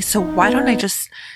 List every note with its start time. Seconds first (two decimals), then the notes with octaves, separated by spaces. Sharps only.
0.15 D#4
0.41 B3